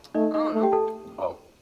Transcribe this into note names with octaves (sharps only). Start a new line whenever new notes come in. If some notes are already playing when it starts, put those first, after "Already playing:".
A3 D#4 D#5
D#4 D#5
A3
G4 G5
A4 A5